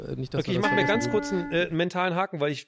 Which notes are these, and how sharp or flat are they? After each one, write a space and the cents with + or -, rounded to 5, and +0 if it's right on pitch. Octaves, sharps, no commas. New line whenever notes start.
D4 -35